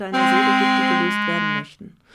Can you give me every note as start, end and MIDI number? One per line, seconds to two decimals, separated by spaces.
0.13 1.58 56
0.13 1.06 60